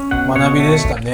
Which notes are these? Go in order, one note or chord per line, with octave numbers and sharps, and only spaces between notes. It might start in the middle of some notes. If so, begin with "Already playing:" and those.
Already playing: C#4
B2 F#5
B2 C#5
A3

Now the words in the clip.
学びでしたね。